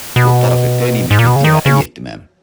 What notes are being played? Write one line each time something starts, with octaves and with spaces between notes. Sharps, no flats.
B2
G#2
A#2
B2
C#3
D#3
C#3